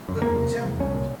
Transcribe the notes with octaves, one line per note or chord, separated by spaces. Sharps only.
F#2
E2 A#3
C3
C3
E2
C2 C#4
A#2